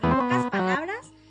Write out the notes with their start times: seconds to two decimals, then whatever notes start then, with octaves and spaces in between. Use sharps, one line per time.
0.03 E2 B3
0.11 C4
0.20 B3
0.31 B2
0.53 G3
0.59 F#3